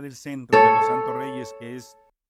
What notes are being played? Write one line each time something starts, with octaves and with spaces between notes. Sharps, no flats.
A4 C#5